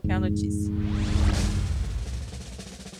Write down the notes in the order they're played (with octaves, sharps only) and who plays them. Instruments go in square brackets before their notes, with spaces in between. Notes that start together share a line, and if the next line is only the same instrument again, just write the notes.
[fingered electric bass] F1 D#2 G#2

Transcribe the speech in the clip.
que é a notícia?